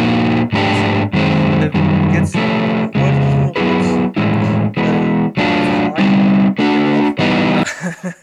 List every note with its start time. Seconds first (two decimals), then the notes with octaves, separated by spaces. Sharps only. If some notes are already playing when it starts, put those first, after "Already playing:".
Already playing: A#2 F3 A#3 D#4 F#4
0.53 G#2 F3 A3 D4 G4
1.13 F#2 D#3 G#3 C4
1.74 F#2 D#3 G3
2.34 F3 A3 C#4
2.95 F2 C#3 G#3
3.56 F#3 B3 E4 G#4 B4
4.16 A2 E3 G#3 C#4 E4
4.77 E3 G#3 B3
5.37 F#3 A3 D4 F4
5.98 G3 C4 D#4
6.59 A3 D4 F#4
7.19 E3 G3 B3 D#4